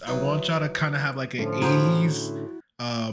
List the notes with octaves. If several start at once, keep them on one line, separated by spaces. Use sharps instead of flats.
E3 F#3 D#4
A2 D3 F3 C#4
E4 F#4 G#4 C5 A#5